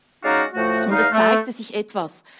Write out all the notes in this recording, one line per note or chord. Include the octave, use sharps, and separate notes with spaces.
G#3 C#4 D#4 F#4 D5 F5
A2 F3 A3 F#4
E2 D#4 F5
A3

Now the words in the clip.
Und es zeigte sich etwas.